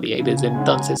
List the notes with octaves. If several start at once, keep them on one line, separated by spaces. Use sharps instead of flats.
C#3
G#5
G#5
G#3 C#4 F#5
A#5
G#5